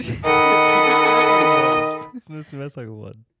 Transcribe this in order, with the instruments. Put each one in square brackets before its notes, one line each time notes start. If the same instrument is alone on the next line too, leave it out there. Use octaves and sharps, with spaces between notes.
[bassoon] D#3 [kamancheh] A4 B5 [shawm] D#5 [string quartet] F#5